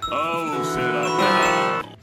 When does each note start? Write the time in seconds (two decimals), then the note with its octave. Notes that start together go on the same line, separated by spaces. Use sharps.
0.02 E6
0.52 D3 E3 F#4
1.03 B5 C#6 E7
1.19 D#3 F3 G3 E6 F#6
1.43 C#7 E7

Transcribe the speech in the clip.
Ou será que não?